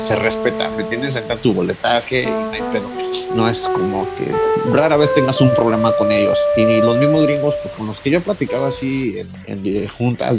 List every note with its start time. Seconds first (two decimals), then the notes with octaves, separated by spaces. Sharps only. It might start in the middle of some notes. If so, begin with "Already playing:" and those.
Already playing: A3
2.24 A3
2.59 B3
2.94 F#4
3.28 F#4
3.63 F#4
3.98 G4
4.33 A4
4.67 B4
5.02 C5
5.36 D5
5.71 D5
8.48 B4